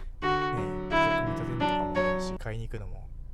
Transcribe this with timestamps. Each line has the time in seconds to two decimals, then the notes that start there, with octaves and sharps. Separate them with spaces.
0.22 D3 F#4
0.57 F#3
0.91 D3 E4
1.26 E3
1.60 F#3 D4
1.95 F#3 C#5